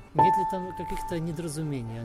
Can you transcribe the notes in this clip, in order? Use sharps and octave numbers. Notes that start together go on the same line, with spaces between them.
A5